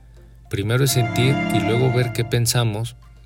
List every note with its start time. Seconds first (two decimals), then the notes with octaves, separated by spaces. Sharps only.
0.87 G#2 F3 D4 E4 F5